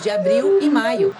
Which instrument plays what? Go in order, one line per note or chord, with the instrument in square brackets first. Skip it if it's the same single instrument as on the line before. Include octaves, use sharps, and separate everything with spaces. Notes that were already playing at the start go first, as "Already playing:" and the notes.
[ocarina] D#5
C#5
G4
D4
E5
G4